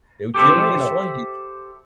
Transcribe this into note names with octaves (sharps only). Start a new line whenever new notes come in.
G4 A4 C5 E5